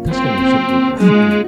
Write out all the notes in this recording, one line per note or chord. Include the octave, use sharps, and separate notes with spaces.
C4
G#3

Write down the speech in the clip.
確かにおっしゃる通りです。ううん